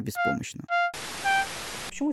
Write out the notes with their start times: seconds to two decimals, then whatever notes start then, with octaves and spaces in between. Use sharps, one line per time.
0.16 F5
0.70 F5
1.25 G5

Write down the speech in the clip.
беспомощна. Почему